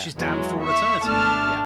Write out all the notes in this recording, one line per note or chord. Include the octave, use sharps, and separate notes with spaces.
E2 E3 F#3 G#3
E5 C#6
G#1 B2 A3 D4 A5 F6